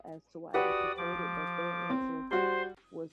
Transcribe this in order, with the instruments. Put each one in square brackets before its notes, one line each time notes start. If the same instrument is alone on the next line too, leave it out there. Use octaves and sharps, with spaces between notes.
[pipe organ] F#4 D5 D#6 [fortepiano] G4 B4 F#5
[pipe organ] F3 D6
[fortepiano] C4
[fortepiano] G3 F#4 [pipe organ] C5 C6